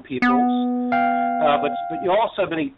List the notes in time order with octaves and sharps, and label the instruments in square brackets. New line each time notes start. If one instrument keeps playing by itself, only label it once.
[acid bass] B3
[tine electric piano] F5 G5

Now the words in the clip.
peoples, uh, but but you also have many